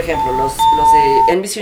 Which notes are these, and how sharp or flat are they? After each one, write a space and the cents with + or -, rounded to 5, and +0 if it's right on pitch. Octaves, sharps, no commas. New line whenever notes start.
A5 +10
A5 +40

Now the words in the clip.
ejemplo, los, los de NBC